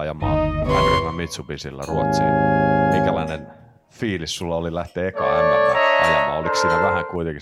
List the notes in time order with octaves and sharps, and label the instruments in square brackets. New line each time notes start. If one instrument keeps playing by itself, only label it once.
[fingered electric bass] G1 D#2 [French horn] D#4 [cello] D#5
[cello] C3 E3 [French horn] B4 [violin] C#5 C6
[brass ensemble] G#1 D#2 C#5 F5 G#5
[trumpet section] A3 C#5 D5
D4 C#5 D#5 E5 A#5
D4 A4 A#4 C5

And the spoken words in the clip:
ajamaan N-ryhmän Mitsubisilla Ruotsiin. Minkälainen fiilis sulla oli lähteä eka MM ajamaan? Oliko siinä vähän kuitenkin